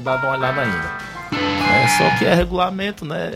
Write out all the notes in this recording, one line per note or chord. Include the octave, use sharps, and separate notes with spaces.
A#4
G3 A3 B3
F4
D4 A4 B4
B1 D4 C5 G#5
B3 A#4